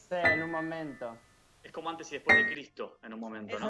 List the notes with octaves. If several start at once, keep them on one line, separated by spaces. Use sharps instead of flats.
A6 B6
A#6 C7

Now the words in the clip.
Sí, en un momento. Es como antes y después de Cristo, en un momento, ¿no?